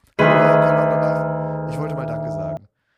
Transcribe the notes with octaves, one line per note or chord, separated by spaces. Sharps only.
D2 D#3 G#4 B4